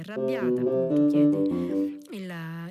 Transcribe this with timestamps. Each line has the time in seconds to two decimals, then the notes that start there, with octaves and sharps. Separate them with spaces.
0.17 C3
0.41 B2
0.57 B2
0.66 C3
0.90 D3
1.14 D3
1.32 G2
1.51 F2
1.69 G2